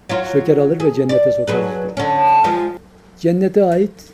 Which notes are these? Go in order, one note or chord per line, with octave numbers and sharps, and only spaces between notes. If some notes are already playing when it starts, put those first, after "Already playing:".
F#3 F4
G#4
D5
F#3 G#4 B4
D3 C#4
F3 G#3